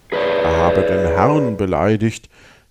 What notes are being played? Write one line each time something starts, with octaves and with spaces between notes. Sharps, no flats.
G#4 B4 C#5 D5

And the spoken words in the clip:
Er habe den Herrn beleidigt,